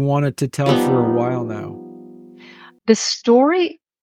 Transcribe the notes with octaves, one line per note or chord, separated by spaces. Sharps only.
F3 G3 B3 D#4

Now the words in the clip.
wanted to tell for a while now? The story